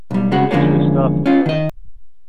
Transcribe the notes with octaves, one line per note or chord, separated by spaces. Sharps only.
B1 G3
C#3 G#3 F#4
E2 D3 F3 G#3 A#3 C#4
C#4 F4
D#3 D#5